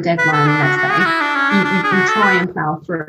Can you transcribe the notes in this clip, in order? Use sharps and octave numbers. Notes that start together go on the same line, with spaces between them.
B4
A4
D4
F#4
F#4
G#4
F#4
E4
D4
C#4
D4
D4
G#4
F#4
A4
B4